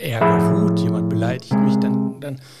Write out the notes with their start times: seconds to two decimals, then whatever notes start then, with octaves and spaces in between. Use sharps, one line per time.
0.21 A2 F3 G#4 E5 B5
1.51 C3 G#3